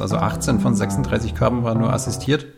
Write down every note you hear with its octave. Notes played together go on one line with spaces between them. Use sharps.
E3
C2
G3
G2
B1
D#1
B2
C3
F#2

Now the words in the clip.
Also 18 von 36 Körben war nur assistiert.